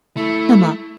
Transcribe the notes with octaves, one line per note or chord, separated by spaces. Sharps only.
A3 E4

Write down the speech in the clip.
那么，